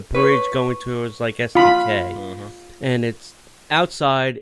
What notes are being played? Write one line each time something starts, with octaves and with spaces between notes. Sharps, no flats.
B4 C#5
F4 B5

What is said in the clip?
bridge going towards like STK, Uh-huh. and it's outside.